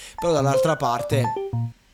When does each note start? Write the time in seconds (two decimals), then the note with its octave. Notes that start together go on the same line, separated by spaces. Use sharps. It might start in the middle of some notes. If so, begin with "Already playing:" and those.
0.18 A5
0.39 C3
0.54 C5
0.69 F#6
0.84 F5
0.99 D5
1.12 A#2
1.24 A5
1.36 G4
1.53 A#2